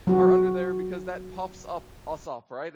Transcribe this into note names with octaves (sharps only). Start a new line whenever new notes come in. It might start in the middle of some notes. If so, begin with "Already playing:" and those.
F#3 F#4